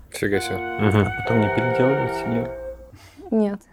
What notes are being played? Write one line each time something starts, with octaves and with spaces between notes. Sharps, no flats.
A#3 F4 F#5
E3 G4 A#4 C5